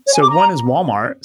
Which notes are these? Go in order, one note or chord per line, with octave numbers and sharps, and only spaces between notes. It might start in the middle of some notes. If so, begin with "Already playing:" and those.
C#5
G#5
D6
A#5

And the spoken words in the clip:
So one is Walmart.